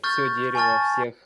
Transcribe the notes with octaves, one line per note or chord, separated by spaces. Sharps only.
C#6 F6 G6 A6
G#5 A5 C#6 F6 A6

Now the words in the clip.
все дерево всех